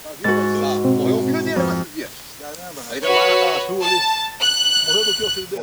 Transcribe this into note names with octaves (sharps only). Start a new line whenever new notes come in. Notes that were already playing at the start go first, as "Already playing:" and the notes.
G#2 F#4 A6
B2 C4
F2
F#4 B4 C#5
A5
F#6